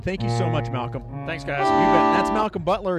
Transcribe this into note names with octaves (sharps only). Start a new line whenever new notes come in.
A#2
C#3
A3 D4 E4 G4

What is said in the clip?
Thank you so much, Malcolm. Thanks, guys. You bet. That's Malcolm Butler.